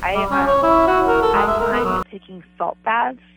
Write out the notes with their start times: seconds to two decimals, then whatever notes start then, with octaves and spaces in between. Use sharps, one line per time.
0.15 G3
0.31 C#4
0.47 C#5
0.63 E4
0.87 F#4
1.08 A#4
1.22 A4
1.34 G#3
1.47 E5
1.60 A#4
1.72 B3
1.84 F#3